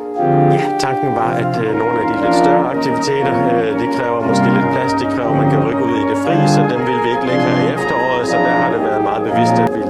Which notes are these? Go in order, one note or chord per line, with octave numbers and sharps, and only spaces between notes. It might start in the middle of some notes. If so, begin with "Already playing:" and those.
D3 F3 C4 F4 G4
C3 F3 C4
A#4
F3 D4 F4 A#4
A#4
F3 C4 F4
A#4
C3 G3 A#3 A#4
D3 F3 C4 G4
A#4
D3 G3 D4 F4 C5
A#4
C3 F3 D4 C6
A#5
F3 D4 F4 A#5
G4
A#2 F3 A#3 F4 A#4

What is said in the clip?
Ja, tanken var, at øh, nogle af de lidt større aktiviteter, øh, det kræver måske lidt plads, det kræver, at man kan rykke ud i det fri, så dem vil vi ikke lægge her i efteråret, så der har det været meget bevidst, at vi